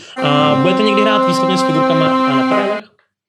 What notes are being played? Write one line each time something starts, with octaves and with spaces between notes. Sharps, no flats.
C4
G#3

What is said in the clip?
A budete někdy hrát výslovně s figurkama a na terénech?